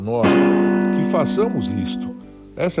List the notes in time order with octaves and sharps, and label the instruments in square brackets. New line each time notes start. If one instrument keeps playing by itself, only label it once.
[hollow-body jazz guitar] G3 B3 C#4 F4 G#4 D#5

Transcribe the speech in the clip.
nós que façamos isto. Essa